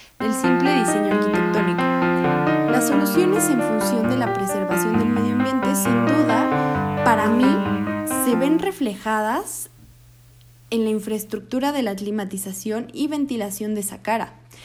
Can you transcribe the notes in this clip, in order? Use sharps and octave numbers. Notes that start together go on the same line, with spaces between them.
C4
F3
G4
D#4
G#3
F3
F3
C4
F3
D3
D#4
A#3
G3
D#3
F4
D4
G3
A#2
G4
D4
F3
G#2
G#2
C4
G3
A#2
D#4
C4
D3
G2
D4
G#3
G3
G#2
D#4
C4
F3